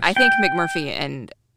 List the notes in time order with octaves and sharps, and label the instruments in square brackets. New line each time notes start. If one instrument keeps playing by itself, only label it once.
[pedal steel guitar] G5